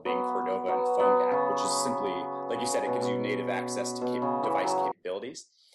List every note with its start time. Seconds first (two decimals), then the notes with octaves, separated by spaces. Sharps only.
0.05 F#3 B3
0.68 F#3 B3
0.99 F#3 B3
1.31 C#3
2.56 C#3
2.87 B2
3.02 B2
4.01 B2
4.22 C#3
4.43 E3
4.63 F#3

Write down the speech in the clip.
being Cordova and PhoneGap, which is simply like you said, it gives you native access to cap- device capabilities.